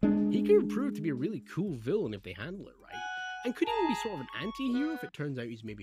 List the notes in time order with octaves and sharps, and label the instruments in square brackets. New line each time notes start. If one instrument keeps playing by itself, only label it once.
[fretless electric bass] G#3 D4
[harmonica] F#5 G#5
G#4 A5 A#5
C#6
B3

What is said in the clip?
He could prove to be a really cool villain if they handle it right, and could even be sort of an anti hero if it turns out he's maybe